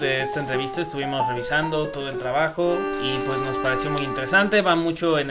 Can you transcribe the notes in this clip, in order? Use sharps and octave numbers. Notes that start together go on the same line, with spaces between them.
F#4
G#4
G#4
G4
G#4
F#5
A5
B4
A#5
C#5
C#5
F#4
D4 G4